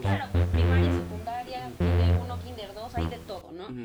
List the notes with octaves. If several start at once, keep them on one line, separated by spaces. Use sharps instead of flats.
G2
F2
E2
F2
F2
E2